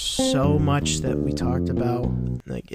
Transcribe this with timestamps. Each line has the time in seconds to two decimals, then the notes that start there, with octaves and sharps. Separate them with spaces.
0.19 C4
0.43 F#2
0.82 D#2
1.06 D2
1.40 F2
1.77 A#2
2.03 B1